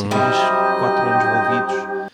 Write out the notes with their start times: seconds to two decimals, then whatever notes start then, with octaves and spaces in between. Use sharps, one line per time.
0.11 F#2 G3 D#4 G4 C5 D#5 E5